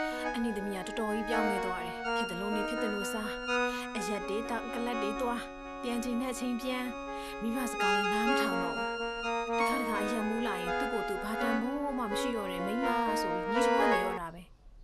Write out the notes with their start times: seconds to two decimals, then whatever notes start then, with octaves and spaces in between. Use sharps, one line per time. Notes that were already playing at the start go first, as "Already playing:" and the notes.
Already playing: D#4 F#5
0.12 B3
0.25 G#5
0.37 B3
0.61 D#4
0.84 G#4
1.08 D#4
1.32 A#3 F#5
1.56 F#4
1.79 A#3
2.04 A#3 F6
2.28 A#3
2.52 D#4
2.76 B3
3.00 B3
3.24 B3
3.48 B3 D#6
3.72 B3
3.96 G#4
4.20 C#4
4.44 F#4
4.68 C#4
4.92 C#4 D#6
5.16 F#4
5.39 C#4
5.64 F#4
5.87 C#4
6.11 F#4
6.35 F#4
6.60 C#4
6.83 C#4
7.07 G#4
7.32 C#4
7.55 G#4
7.79 G#4 F6
8.03 G#4 D#6
8.27 C#4 F6
8.51 A#3
8.75 A#3
8.99 A#3
9.23 A#3 D#6
9.47 A#3 D#6
9.60 C#6
9.71 D#4
9.94 B3 D#6
10.19 G#4
10.43 B3
10.67 G#4 F5
10.91 G#4
11.15 B3
11.39 C#4 B4
11.63 C#4
11.87 G#4
12.10 C#4 B4
12.34 C#4
12.58 F4
12.82 A#3 A#4
13.07 D#4
13.30 A#3
13.54 A#3 B4
13.78 G#4 D#5
13.91 C#5
14.02 A#3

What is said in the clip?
အန်ဒီသမီးကတော်တော်ကြီးပြောင်းလဲသွားတယ်ဖြစ်တယ်လို့နေဖြစ်တယ်လို့စားအရက်တွေတောက်ကလတ်တွေသွားပြန်ချိန်နဲ့ချိန်ပြန်မိဘစကားလည်းနားမထောင်တော့ဘူးတခါတခါအရက်မူးလာရင်သူ့ကိုယ်သူဘာတန်ဖို့မှမရှိတော့တဲ့မိန်းမဆိုပြီးညီးထွားနေတော့တာပဲ